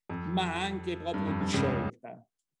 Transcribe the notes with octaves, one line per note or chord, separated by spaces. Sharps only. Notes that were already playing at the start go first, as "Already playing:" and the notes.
F2
G2
F2
G2
C#2 C#3
C#3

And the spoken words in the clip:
ma anche proprio di scelta.